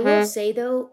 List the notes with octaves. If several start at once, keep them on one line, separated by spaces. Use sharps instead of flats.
G#3